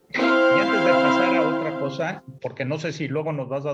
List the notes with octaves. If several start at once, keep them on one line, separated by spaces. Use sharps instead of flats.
C4 E4 C5 F5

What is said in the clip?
Y antes de pasar a otra cosa, porque no sé si luego nos vas a